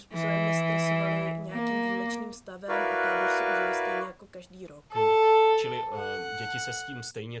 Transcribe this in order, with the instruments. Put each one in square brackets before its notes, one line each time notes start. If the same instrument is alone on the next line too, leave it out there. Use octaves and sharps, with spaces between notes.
[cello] E3
A#3
[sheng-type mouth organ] E4 F#4 A#4 B4 D5 F5
[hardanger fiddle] A4
F#5